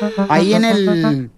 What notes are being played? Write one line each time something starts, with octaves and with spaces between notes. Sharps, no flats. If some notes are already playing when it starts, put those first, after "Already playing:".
G#3
G3
G3
F3
G3
G#3
A3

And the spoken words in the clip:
ahí en el...